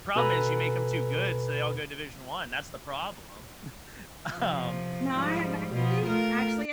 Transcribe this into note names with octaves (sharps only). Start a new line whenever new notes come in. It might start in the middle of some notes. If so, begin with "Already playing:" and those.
B2 A4 B4 G#5 A#5 B5
C3 F3
G#2 F3 G3
B2 F3 B3
A3 F4 A#4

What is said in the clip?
problem is you make them too good, so they all go Division One. That's the problem. um, no, I have actually, actually,